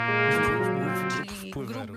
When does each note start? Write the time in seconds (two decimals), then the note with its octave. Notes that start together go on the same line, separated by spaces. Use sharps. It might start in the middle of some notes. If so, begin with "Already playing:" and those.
Already playing: A#2 A#3
0.08 G#3
0.33 A#2
0.59 F#3
0.85 F#3 C4